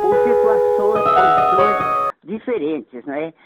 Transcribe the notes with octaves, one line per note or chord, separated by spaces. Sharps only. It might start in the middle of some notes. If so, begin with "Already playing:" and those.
Already playing: G#4
B4
D#5
E5
F#5
D#5
C#5
D#5